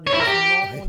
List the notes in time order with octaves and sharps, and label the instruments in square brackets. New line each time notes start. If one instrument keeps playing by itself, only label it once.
[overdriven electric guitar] C#5
E4
A#4
G4